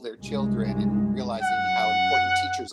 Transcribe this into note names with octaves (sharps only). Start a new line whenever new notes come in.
C2 G2 G#3
F#2 F#5